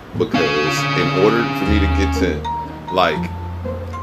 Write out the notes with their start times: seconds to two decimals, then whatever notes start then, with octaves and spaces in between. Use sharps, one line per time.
0.34 C#4 F5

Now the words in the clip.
because in order for me to get to like